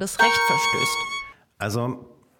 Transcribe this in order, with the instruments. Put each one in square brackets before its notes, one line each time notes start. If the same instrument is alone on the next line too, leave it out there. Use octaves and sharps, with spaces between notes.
[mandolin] A#4 G5 [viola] C#6